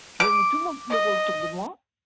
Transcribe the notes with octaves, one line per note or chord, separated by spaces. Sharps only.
D6
D#5